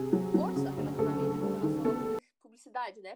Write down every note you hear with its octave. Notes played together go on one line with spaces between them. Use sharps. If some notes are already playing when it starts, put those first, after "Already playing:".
Already playing: C3 G#4
F#3
F#3
C#3
D2
D2 A4
C#3
G3
D#3
B3 A4